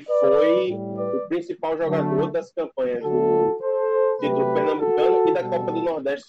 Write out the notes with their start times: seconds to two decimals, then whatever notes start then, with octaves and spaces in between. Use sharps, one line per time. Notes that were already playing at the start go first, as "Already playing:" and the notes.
0.08 B4 D5
0.68 A2 G3
0.97 B4 D5
1.86 D3 F#3 A3
3.03 D3 F#3 A3 F#4 A4
3.62 A4 C5
4.20 C3 F#3 A3 G4 B4
4.80 F#4 A4
5.39 B2 G3 F#4 A4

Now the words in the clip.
foi o principal jogador das campanhas do título pernambucano e da Copa do Nordeste